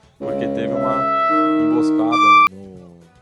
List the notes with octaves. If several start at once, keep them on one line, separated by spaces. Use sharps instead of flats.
C#2
E5
D#3
D6